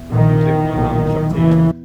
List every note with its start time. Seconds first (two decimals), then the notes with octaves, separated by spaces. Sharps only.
0.10 A#1 A#2 D#3
0.72 B1 A#2
1.33 D#2 C#3 E3